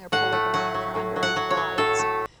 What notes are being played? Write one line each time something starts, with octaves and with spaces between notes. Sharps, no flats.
A2 F#5
A3
F#3 F#5
F#3
A2
F#3
F#5
F#3
C#5
F#3
A2 A4
A3